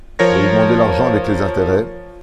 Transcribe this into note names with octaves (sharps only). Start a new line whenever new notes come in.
F3 A#4 C#5 A#6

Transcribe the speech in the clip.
pour lui demander l'argent avec les intérêts,